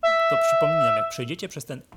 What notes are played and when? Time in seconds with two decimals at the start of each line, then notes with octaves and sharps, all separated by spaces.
0.03 E5